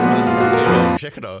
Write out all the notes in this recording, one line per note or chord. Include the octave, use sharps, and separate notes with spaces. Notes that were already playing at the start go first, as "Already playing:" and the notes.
Already playing: A#2 F3 G#3 B3 F#4
F4
F#4
A#4
F2 F3 A#3 B4